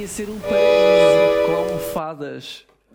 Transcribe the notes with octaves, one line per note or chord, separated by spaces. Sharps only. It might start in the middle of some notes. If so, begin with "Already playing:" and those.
E4 G#4 B4 D5